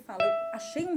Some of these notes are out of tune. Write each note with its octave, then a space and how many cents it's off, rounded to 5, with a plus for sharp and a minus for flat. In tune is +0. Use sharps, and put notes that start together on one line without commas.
E5 +5